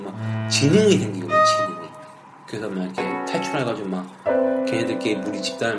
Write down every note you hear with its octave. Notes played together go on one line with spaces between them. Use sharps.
A2
D#5
B3 C#4 F#4 G#4 A4 B4
C4 B4 C5 D5 E5